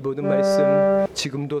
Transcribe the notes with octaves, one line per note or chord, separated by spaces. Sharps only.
G3